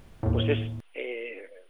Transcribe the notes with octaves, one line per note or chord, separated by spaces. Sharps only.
D#2 A2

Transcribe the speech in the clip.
pues es, eh,